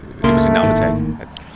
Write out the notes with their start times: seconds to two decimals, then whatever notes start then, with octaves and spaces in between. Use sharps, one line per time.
0.24 C#2 C#3 A3 A#3 A#4 C6
0.63 G#1 A2 D#3